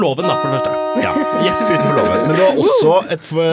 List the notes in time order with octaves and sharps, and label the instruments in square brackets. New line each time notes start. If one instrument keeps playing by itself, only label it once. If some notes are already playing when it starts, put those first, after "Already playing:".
[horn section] D#4 F#4 D#5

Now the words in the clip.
loven, da, for det første. Ja, Yes. utenfor loven. Men du har også et